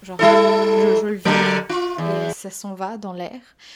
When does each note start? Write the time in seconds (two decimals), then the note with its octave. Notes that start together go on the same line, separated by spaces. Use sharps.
0.19 G3 E4 A4
1.25 D3 F#3 A#4
1.69 F4
1.98 E2